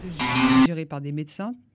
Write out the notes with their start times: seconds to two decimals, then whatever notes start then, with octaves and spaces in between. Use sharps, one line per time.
0.21 B2
0.35 C3
0.49 C3